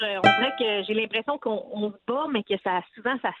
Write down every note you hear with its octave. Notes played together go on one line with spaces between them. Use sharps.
E5 G5